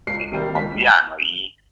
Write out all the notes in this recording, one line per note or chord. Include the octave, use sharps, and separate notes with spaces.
C#2 C7
C3 D#3 G3 A#3
C#2 B6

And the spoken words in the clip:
eh, boliviano y